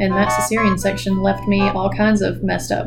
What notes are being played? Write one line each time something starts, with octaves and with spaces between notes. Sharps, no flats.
C4 F4 C5
D#5 F#5 A5 C#6
C#5 C6 C#6 E6
B4
B5
B3 G4 C5 G#5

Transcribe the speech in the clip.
and that cesarean section left me all kinds of messed up.